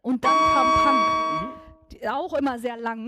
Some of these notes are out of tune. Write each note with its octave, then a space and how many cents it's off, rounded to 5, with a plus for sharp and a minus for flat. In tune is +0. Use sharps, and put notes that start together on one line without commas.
D#4 +40 C#6 +30